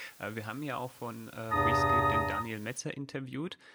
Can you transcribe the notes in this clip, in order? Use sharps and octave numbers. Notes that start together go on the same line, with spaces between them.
E2 G2 C3 A5 A#5 D#6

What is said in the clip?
Äh, wir haben ja auch von äh, Rescape den Daniel Metzer interviewt.